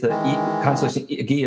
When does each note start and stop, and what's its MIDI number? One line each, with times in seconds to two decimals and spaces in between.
0.09 0.89 51
0.09 0.89 52
0.09 0.89 56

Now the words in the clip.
the e- constellation. Aegea